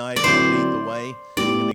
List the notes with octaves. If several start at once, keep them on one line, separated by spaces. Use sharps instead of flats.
D5
D3 F#3 C4 E4 C5
A2 G3 B3 E4 D5